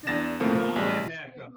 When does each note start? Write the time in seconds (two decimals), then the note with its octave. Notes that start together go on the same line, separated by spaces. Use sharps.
0.07 E2 D4 A6 A#6 E7
0.40 D#2 A2 F3 A3 A#3 C4
0.55 F3 A#3 B3
0.76 A1 G3 G#3